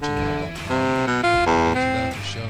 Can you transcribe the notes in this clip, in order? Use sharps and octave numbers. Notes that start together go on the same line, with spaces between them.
D3
C3
B2
F4
E2
C4